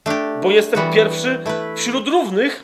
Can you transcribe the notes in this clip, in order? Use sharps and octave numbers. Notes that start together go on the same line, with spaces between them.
A3 D4 G4
E3 G3 B3 F#4
A3 E4 B4